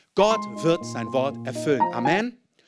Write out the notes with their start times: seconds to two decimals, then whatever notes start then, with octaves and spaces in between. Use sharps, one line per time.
0.19 A#5
0.31 G#3 C6
0.56 D#4
0.81 A#2
1.06 A#2
1.31 A#2
1.55 D#4
1.80 F3 A#5
2.05 F3 G#5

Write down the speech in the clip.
Gott wird sein Wort erfüllen. Amen.